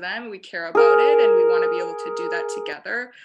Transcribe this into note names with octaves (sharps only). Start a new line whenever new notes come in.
G#4 A#4 G#5